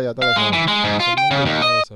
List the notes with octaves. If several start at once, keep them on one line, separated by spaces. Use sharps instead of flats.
F5
G#3
E3
G#3
G#2
F4
G5
C#3
D#2
D#5